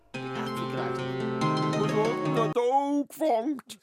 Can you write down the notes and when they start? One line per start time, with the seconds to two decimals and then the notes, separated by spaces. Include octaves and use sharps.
0.14 C3 G#5
0.35 A3
0.46 C6
0.57 C3
0.77 F#3
0.99 C3
1.20 A3
1.41 D#3 C6
1.57 C6
1.62 A3
1.73 D#5
1.83 D#3
1.89 C#5
2.05 F#3 C#5
2.25 D#3
2.37 D#5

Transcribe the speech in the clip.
bin aufgekraxelt. Was hast denn da angefangen?